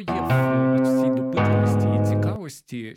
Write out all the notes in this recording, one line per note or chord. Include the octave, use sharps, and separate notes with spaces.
E2
C3
D2 G#2 B3